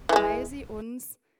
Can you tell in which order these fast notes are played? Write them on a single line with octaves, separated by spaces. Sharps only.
E3 A3 G#3